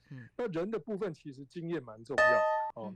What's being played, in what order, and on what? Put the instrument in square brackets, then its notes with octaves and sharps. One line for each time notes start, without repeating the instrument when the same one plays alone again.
[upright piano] D#5 [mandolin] A5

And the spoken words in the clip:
嗯，那人的部分其实经验蛮重要的哦。